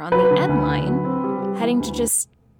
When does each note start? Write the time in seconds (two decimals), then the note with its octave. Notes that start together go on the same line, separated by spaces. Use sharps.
0.12 F#3 B4
0.31 D3
0.49 D2
0.67 D3
0.86 F#3
1.05 C4
1.24 G3
1.42 G3
1.60 E3
1.80 D2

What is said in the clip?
on the N line, heading to just